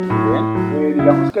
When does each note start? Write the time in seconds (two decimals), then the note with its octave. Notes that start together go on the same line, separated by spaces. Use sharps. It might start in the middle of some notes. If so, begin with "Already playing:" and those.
Already playing: F#3
0.10 A2
0.55 F#3
0.99 C#3 E4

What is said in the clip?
Muy bien. Eh, digamos que